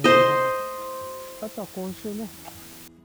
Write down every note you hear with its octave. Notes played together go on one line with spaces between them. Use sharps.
C5 D#5